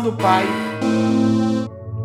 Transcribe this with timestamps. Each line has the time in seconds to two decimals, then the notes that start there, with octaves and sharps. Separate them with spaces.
0.19 A2 D#3 B5
0.81 A2 C4